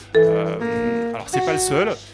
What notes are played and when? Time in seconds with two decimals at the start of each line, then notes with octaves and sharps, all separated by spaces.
0.15 E3 A4
0.61 A#3
1.33 F#4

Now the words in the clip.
Euh, alors c'est pas le seul,